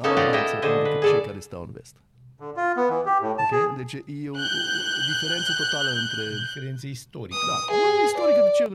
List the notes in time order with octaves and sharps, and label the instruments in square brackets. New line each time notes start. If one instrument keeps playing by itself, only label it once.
[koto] A#3 B3 C#4 D#4 A4
D#4 F4 G4 D5 D#5 F#5
E4 F4 A4 D#5 E5 G5
D3 C5 D#5 G#5
B4
G#4 A4 D5
[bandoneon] D3
F4
B3
E3
G4
A2
A5
G#4
[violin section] F#6 G6
[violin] D#6
G#4
D5